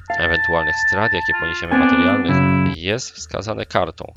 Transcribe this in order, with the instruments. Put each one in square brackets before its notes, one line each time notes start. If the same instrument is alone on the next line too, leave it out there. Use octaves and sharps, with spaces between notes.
[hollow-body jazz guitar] F5 [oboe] A5
[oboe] F4
[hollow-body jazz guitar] B3 C4 G#5 [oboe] D4
[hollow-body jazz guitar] F#2 C#3 [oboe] E4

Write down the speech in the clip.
ewentualnych strat, jakie poniesiemy materialnych, jest wskazane kartą.